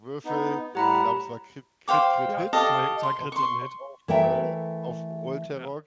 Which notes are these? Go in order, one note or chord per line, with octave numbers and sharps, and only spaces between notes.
B3 D#4
A2 G3 G4 F#5 A#5 B5
C5 F5 G5 D6
G4 A4 D#5 F5
C6
C6 C#6
E3 A3 A4 A#4 E5 G5